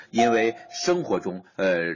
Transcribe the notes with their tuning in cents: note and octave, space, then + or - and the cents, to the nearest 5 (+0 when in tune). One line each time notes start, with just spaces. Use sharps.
F5 +5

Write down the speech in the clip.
因为生活中，呃，